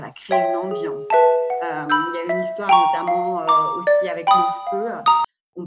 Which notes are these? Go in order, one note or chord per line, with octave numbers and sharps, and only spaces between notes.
C#5 E5 G5 C6
G#4
B4 E5 A5
F#5
B5 E6 G6
E5
G5 A#5 C#6
F5
A#5 D6
D5
G5 B5 D#6
F5
A#5 D#6